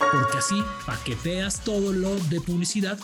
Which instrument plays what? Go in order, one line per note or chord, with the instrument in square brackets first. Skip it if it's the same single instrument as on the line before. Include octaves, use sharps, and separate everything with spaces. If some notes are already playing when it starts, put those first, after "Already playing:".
[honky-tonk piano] C#5 C#6 F6 A#6